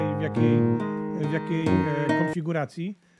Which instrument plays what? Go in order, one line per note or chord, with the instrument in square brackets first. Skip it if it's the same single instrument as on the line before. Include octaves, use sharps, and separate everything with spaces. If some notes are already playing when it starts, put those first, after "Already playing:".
Already playing: [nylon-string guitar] G#2 D#3
[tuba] A#2 [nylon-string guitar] D#3
[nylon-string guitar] G#3
D#3
[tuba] F#2 [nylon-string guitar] D#3
[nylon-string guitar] D#4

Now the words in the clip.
i w jakiej, w jakiej e, konfiguracji.